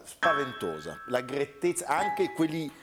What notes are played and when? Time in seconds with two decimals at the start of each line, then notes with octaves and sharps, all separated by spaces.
0.23 C#6 E6 G6 G#6
1.98 G#5 B6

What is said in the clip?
spaventosa. La grettezza, anche quelli